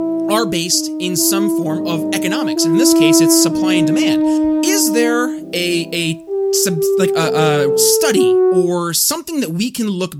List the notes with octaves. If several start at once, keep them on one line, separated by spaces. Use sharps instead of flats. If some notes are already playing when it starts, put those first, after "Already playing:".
Already playing: C3 F#3 C4 E4
D#4
E4
A2 G3 B3 D#4
E4
B2 G3 B3 D#4
E3 G3 C4 E4
G4
G4
C3 F#3 C4 A4
F#4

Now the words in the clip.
are based in some form of economics, and in this case, it's supply and demand. Is there a a sub, like a, a study or something that we can look